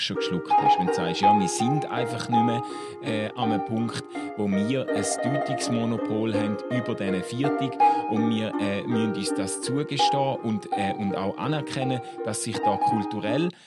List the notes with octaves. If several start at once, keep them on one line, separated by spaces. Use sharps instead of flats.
D#4 G4 A#4
D#4 G#4 G#5
A#5
G#5
D#4 G4 A#4 A#5
F4 G#4 G#5
F4 G#4 G5
D#4 A#4 F5
D#4 G#4 G#5
F4 G#4
D4 G4 A#4
D4 G4 A#4 G5
F4 G#4
D4 G#4 F5
D#4 G4 A#4 D#5
D4 G4 A#4 D#5
F5
D#5
F5
D#5
D4 F4 G#4 F5
D#5
F5
D#5
D4 F4 G#4 D5
D4 G#4 C5
D4 F4 G#4 C5
F4 G#4 D#5
F4 A#4 F5
D4 G4 A#4 F5
D#4 A#4 G#5
D4 G4 A#4
D4 F4
D#4 G4 A#4
D4 G4 A#4
F4 A#4
D#4 G4 A#4 G#5
F4 G#4
D#4 G4 A#4 G5
D#4 A#4
D#4 G4 A#4
F4 A#4 G5
F4 A#4
D#4 A#4 A#5
G#5
G5
G#5
D#4 G#4
D4 G#4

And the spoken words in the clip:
schon geschluckt hast. Wenn du sagst, ja, wir sind einfach nicht mehr äh, an einem Punkt, wo wir ein Deutungsmonopol haben über diesen Viertig und wir äh, müssen uns das zugestehen und, äh, und auch anerkennen, dass sich da kulturell